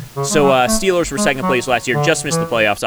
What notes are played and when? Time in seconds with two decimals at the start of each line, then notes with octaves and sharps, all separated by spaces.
0.16 C#3
0.30 G#3
0.41 F#3
0.67 A3
1.17 G#3
1.42 F#3
1.93 D3
2.31 E3